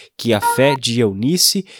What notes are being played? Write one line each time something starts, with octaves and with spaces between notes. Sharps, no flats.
A#4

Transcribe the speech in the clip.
que a fé de Eunice